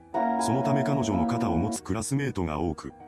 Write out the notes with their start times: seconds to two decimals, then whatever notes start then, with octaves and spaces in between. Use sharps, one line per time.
0.14 A#3 C#4 E4 F#5 A#5
0.39 G#5 B5
0.63 A#3 E4 A#5 C#6
0.88 B5 D#6
1.12 A#3 E4 B5 D#6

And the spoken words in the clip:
そのため彼女の肩を持つクラスメートが多く、